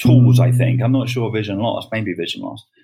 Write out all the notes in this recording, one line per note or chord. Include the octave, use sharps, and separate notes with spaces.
B2 B3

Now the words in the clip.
tools. I think I'm not sure vision loss, maybe vision loss,